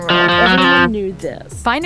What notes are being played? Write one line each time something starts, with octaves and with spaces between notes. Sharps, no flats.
F3
F3
F#3
F#3
F3